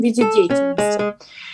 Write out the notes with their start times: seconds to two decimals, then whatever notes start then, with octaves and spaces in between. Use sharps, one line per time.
0.21 A4
0.50 C#4
0.78 G#3
0.99 G#3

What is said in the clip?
виде деятельности.